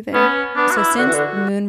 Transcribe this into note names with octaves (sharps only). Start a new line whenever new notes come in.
B3 C#4
B3 D4
F#4
E4
D3 F#4
E3
D3
F#4